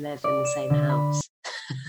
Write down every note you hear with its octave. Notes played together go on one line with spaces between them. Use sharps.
D5
E7
D3
B5